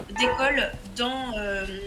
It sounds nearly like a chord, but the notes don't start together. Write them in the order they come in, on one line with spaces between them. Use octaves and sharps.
A5 A#5 B4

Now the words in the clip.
d'école dans euh,